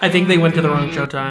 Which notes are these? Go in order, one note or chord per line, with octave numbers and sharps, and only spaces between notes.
G3
E3
E3
D#3
E3
E3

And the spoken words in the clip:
I think they went to the wrong showtime.